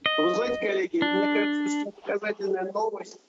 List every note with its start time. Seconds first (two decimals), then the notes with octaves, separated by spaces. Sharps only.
0.06 D#5
1.02 D4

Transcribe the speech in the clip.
Вы знаете, коллеги, мне кажется, очень показательная новость.